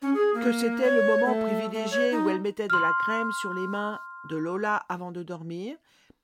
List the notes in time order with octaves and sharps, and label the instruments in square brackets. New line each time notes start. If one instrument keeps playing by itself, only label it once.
[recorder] C#4
G#4
A#3
C#5
A3
A3
C#5
D#4
[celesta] C6 F6